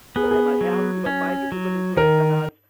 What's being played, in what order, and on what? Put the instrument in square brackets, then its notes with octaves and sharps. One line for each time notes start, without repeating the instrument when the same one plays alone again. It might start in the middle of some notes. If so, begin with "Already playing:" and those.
[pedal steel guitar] B3 [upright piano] G#4
[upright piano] A#4
G#4
[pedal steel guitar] F#3
C#4
F#3
[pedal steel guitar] D#3 [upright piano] A#4